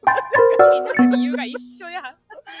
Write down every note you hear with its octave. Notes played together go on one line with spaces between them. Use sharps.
G5 G#5 B5 C6 G6 A6
A#4 C5 B5 C6 A6
F#4 D5 F#5 E6 F6
B3 A6 C#7